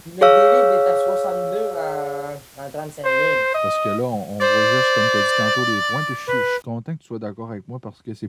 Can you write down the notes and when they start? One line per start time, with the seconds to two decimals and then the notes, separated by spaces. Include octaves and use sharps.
0.21 G#4 C#5 F5 E6
3.05 C5
3.55 D#5
4.41 C5 D5
6.27 B4